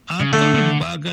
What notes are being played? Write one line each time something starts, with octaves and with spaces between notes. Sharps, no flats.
C#3
D3 A3
D3